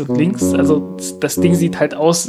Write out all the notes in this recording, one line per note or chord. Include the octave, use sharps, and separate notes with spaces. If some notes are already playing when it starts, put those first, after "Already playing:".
B2
F#2
F#2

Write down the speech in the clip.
und links. Also das, das Ding sieht halt aus